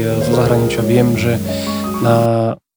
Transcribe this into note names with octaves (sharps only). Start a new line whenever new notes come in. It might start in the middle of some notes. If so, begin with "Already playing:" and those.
Already playing: D#3 A#4
D#2 C#5
C5
F3
A#4
C#2 G#4
A#4
F3
G#3 C#5
D#3
F#2
G#3
C#5
C#4 D#5
G#3 C#6
F#3 D#6
C#6
D#3 D#6